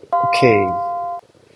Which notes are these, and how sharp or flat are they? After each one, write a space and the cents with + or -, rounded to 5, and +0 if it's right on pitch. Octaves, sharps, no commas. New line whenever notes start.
G4 +0 F5 +0 C6 -25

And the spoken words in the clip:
OK。